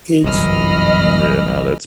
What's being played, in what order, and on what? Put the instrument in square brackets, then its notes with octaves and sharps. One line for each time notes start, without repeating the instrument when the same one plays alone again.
[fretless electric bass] G1 C2 [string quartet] F#2 B5 F6 [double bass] E3 [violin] D#5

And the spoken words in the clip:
kids. Yeah, no, that's